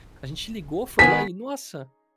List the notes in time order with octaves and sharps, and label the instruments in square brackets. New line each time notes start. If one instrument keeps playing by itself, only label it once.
[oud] D#3 B3 G#4 [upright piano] B6